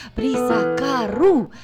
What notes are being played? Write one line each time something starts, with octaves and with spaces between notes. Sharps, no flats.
A4
B3
E3 F6
D#1 D#2